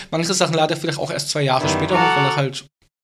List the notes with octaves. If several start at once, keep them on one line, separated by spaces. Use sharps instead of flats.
F#2 D#3 F#3 G3 B3 E4
F#4 A4 F#5 A#5 D6 F6